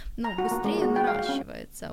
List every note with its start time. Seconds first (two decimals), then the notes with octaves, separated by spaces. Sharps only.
0.24 A#5
0.38 F#4
0.51 A#3
0.64 G#3
0.82 F#4
0.96 G5
1.07 F5
1.29 C#4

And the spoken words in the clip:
ну, быстрее наращивается.